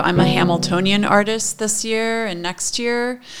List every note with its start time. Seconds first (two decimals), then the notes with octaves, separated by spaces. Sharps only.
0.16 D3 F#3 A#3 B3